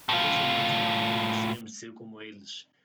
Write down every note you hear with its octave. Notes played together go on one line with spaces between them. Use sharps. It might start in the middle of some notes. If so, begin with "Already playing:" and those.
A2 F4